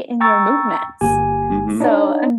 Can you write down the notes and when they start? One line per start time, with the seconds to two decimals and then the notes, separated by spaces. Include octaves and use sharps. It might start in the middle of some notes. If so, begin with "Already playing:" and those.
0.20 G5 A#5 C#6 E6 A6
1.01 G1 A#3 G4 G#5
1.80 D4 D#4 C#5 D#5